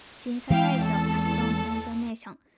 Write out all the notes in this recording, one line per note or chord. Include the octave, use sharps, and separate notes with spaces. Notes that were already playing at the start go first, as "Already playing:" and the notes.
E3 G#3 C4 E4 F5 G5
E2 A4